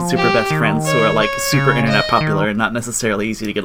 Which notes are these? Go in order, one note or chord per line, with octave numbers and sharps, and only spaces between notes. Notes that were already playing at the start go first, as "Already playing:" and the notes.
Already playing: F3
G4
D#3
C#5
C#5
C#3
D#5
D#3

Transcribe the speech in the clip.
Super Best Friends who are like super internet popular and not necessarily easy to get